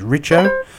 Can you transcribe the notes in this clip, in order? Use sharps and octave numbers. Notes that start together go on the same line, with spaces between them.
C#5
B5
C5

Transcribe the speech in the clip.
Richo,